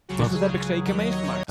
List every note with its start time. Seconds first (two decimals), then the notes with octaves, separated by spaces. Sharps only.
0.09 C#2 C#3 F#3 F#4
0.35 G#4
0.47 C#2 C#3 F#3
0.85 D#2 D#3 F#3 F#5
0.98 D#5
1.11 C#5
1.23 D#3 F#3 D#5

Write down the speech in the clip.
Dus Wat, dat heb ik zeker meegemaakt.